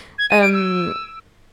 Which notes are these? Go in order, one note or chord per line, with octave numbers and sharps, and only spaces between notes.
G#6
D#7
D7
E6